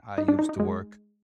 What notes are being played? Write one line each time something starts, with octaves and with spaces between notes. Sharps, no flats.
D#4
D4
D#4
D#4
G#3